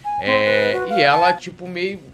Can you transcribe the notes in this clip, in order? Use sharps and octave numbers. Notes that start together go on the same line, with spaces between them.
G#5
C4
B4
F#4
F5
A5